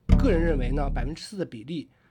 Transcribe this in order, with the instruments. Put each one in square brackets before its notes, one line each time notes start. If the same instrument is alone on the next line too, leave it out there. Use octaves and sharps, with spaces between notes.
[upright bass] D1 D3